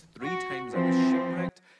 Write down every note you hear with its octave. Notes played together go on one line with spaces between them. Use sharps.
F#4
E3 F3 C4